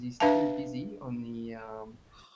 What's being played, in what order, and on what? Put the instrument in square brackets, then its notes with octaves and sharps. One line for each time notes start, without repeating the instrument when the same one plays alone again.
[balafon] D4 B4 E5 F5 A5